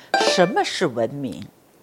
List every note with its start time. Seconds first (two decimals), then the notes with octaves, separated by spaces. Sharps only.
0.14 G5
0.20 A4
0.27 D5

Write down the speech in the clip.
什么是文明？